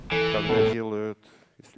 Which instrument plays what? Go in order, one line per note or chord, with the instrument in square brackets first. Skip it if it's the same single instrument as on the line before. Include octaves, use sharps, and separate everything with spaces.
[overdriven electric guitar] E3 [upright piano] A4
[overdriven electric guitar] B2 [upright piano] A4
[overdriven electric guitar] A2